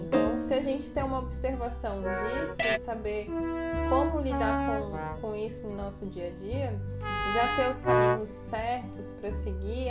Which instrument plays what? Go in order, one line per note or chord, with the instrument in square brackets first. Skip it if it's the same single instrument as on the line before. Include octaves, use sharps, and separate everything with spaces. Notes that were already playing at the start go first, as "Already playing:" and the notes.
[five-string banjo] A#3 D#4 C5 C#5
[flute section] F#4 A#4 C#5
[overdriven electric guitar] G4 E5
[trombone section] E4
C#4
D#3
[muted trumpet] G#4
[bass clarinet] B2 [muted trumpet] F#4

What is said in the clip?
Então, se a gente tem uma observação disso e saber como lidar com, com isso no nosso dia a dia, já ter os caminhos certos para seguir.